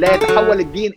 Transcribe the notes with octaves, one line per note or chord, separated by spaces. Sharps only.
F3
G4
A4
F#3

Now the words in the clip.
لا يتحول الدين